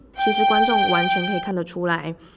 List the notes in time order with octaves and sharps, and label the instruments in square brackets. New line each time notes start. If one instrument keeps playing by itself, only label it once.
[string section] G5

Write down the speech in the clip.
其实观众完全可以看得出来，